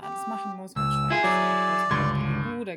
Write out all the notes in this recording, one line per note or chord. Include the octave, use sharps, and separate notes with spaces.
G4
C#2 E6
E4 F4 G#4
F#3 D5 G#6
C#2 G2 D3 C6 G#6